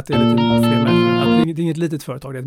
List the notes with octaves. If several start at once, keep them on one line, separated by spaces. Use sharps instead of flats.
A#2 A4
A#4
A#2
A4
F3 F4
A#3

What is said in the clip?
att det är lite fler människor, att det är inget litet företag, det är ett